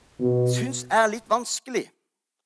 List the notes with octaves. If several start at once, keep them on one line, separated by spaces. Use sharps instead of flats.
B2